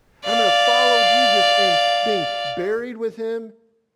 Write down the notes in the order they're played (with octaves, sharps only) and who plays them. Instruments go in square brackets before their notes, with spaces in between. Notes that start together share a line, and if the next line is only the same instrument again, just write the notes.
[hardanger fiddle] D5 F5